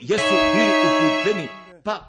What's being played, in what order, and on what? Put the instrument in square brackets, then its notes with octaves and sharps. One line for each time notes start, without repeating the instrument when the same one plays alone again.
[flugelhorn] D#4 [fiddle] G#4 C#6 [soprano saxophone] C#5 [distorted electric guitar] E5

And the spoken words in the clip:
jesu bili upiveni, pa